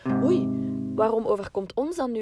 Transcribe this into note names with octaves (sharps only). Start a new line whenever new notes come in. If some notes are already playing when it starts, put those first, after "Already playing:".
G#2 C3